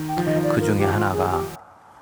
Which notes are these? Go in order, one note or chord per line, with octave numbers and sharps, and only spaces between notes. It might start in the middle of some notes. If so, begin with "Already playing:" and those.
Already playing: D#3
G5
F3
D#3 D#5
F3
D5
A#4
G4
F4
G#4
G4